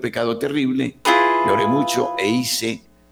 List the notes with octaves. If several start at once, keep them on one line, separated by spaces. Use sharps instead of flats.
E4 F4 G#4 B4